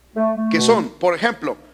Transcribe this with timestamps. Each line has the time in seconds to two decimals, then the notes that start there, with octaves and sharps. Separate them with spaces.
0.16 A3
0.36 A3
0.57 B2